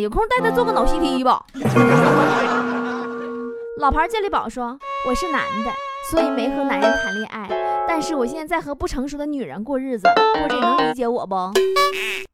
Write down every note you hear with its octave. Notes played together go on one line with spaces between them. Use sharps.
F3 C4
B3 A#4 C#6 D6
C#5
C4 C#4 A4 E5
A#4 E5 G6
F#4 A4 C5 C#5 E5 G#5
F5
A4
D#3
B3
F4
D#3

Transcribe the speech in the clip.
有空带他做个脑 CT 吧。老牌健力宝说：“我是男的，所以没和男人谈恋爱，但是我现在在和不成熟的女人过日子。波姐能理解我不？”